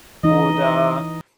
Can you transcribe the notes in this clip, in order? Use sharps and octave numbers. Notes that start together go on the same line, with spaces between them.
E3 D#4 D#5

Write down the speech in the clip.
oder